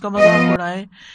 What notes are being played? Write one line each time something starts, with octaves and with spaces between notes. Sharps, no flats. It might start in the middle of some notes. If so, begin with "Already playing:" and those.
F3 B3 F4 D#5